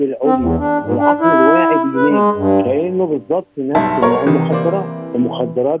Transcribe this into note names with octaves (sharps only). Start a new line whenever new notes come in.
C4
E2
D4
G#2
D4
E4
B4
G#3
G2
B1 G2 D#4 E5 A5
A#4 C#5
C3 D#3 E3 G3
A#3 C5 D5